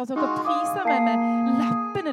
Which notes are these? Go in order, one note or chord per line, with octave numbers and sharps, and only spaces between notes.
G#3 D#4 F4 F#4
G#4 F5 D6
A#3 F5 A5 C7